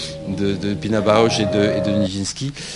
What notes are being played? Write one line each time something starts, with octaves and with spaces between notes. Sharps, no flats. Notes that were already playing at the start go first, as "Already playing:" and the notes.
Already playing: D#2 G3 C#5
D#3
D#2
D#2
D#2
D#2
G3
F2 D#5
F2 G5
C3 F5
C3 D#5
F2 C#5
F2
C#5